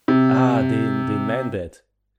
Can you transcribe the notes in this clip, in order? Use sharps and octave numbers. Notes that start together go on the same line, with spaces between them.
C3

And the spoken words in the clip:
Ah, den, den Man-Bat.